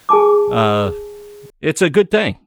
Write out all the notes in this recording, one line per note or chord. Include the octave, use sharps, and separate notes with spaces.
G#4 G#5 A5 D6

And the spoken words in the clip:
Uh, it's a good thing.